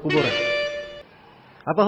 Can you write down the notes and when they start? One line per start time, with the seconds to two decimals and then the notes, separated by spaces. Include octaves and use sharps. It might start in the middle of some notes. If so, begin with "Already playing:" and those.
0.10 F#4
0.17 F4
0.24 B4
0.30 D5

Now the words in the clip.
kuburan. Apa